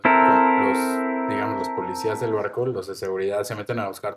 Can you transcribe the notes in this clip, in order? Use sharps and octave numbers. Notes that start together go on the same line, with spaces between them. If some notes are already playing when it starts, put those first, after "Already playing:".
C4 E4 A4 A#4